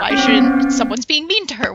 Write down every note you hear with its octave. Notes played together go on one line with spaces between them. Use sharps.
C#4
C4
B3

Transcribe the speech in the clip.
why shouldn't someone's being mean to her?